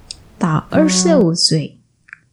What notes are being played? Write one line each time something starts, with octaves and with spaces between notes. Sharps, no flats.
F#3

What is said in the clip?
ta sui.